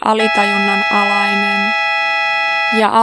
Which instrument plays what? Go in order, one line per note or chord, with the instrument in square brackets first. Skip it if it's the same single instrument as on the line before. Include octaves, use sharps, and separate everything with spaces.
[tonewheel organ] E5 G#5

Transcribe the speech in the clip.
alitajunnan alainen. Ja